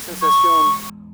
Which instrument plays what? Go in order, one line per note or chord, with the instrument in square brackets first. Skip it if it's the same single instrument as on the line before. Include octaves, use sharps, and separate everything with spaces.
[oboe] C#6